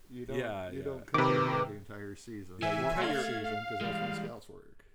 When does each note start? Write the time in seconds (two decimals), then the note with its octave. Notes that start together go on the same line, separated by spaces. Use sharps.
1.14 C3 D#3 B4 D6
2.62 E3 E5 G#5
3.01 A3 F5 G#6
3.44 F5
3.81 E3 G3 G#3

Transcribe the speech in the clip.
You don't Yeah, you yeah. don't cut your hair the entire season. Yeah, you or cut off your- season because that's when scouts work.